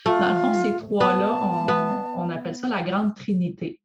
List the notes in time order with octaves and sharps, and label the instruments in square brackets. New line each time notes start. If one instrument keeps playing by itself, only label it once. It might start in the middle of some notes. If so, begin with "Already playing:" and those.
[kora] A3 [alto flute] F4
[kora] B3 [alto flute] A5
[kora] B3